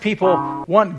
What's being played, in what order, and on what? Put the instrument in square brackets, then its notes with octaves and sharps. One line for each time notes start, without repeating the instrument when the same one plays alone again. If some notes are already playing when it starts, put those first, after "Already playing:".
[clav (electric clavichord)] C#3 G#3 D#4